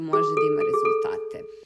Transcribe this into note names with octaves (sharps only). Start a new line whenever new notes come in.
G#4
A4
A4
G#4
A4